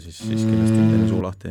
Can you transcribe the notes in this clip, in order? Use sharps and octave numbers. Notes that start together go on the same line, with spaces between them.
A2